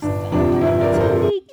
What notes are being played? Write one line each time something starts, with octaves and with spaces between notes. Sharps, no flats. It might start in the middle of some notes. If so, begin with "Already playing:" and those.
G1 D4
F2 C3 F3 D4
G1 C4 E4
A#4 D5
F2 C3 F3 A#4
A4 C5